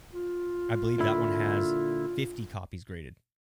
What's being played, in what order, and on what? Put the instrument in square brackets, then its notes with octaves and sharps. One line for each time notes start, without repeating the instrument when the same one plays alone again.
[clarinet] F4
[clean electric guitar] A#2 D3 E4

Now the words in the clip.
I believe that one has 50 copies graded.